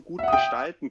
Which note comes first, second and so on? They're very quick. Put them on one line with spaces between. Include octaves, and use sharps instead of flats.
E5 F#5 D#6 G5